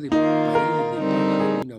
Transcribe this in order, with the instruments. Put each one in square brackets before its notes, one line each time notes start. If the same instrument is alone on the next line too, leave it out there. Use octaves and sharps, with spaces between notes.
[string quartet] D#3 A#3 F4 [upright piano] D#4
[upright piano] A#4
[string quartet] D3 G3 C4 D#4 A#4
[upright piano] G#4